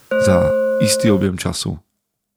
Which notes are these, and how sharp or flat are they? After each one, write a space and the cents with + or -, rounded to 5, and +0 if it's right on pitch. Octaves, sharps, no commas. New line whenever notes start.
A3 +0 C5 +25